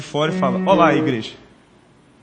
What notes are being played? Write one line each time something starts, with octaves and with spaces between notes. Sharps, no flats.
F#3
D#3